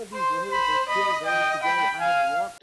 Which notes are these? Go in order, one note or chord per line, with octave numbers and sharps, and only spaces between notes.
C5 C6
C5 B5
D#5 B5
D#5 G5
G5 B5
F5 G#5